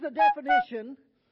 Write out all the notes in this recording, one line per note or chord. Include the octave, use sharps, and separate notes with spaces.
G#5
F#5